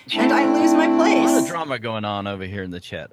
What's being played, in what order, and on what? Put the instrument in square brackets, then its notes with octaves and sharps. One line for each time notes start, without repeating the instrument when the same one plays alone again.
[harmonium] A3 C4 D4 E4